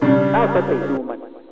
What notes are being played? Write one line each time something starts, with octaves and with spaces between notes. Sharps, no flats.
C#3 G3 D4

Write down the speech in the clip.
ถ้าสติดูมัน